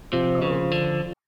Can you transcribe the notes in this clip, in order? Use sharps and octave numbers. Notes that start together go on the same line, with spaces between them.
C3 F3
C#3
D3